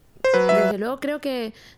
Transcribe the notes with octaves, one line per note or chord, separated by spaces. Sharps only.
C5
F#3 B4
E5